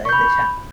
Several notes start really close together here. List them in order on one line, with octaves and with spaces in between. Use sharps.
C#6 G6 B5